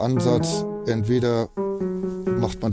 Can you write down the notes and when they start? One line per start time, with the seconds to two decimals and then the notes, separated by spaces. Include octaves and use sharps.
0.17 F3
0.27 D#3
0.40 E3
0.51 G#3
1.57 G3
1.80 F#3
2.03 F#3
2.27 F#3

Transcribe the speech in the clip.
Ansatz, entweder macht man